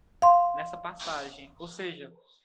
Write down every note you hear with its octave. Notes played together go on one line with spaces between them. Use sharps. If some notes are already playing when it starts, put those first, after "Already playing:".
F5 C6